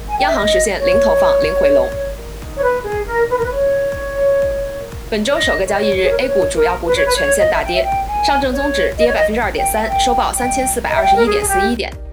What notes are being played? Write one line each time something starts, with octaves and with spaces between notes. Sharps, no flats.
G#5
G5
E5
D#5
C#5
C#5
B4
G#4
A#4
B4
A#4
B4
C#5
C#5
D#5
C#5
D#5
C#5
C#5
G#4
A#4
B4
C#5
A#4
B4
C#5
B4
C#5
D#5
E5
G5
E5
G5
G#5
B4
C#5
D#5
C#5
D#5
G5
E5
G5
G5
D#5
E5
G5
A#4
G#4
G#4
G4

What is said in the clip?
央行实现零投放、零回笼。本周首个交易日，A 股主要股指全线大跌，上证综指跌百分之二点三，收报三千四百二十一点四一点；